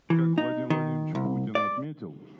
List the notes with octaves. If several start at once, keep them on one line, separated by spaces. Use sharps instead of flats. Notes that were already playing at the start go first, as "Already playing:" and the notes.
E3
D#4
D#3
C2
D5